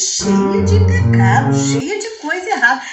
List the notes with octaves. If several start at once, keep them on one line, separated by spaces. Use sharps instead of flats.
G3
F#2
A#2
C#3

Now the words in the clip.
cheia de pecados, cheia de coisa errada.